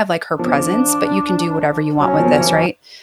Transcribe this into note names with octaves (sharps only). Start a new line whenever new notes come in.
F3 D4
F#3 C#4
F3
E3